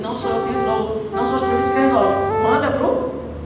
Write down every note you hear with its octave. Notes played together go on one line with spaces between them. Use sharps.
G4
G4
G4
G4
G4
A4